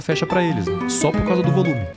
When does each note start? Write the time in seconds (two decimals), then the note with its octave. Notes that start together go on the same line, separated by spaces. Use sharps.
0.12 G4
0.30 A5
0.49 F3
0.67 G4
0.81 B3
1.01 D#4
1.14 G#3
1.27 B4
1.44 C#3
1.65 C#5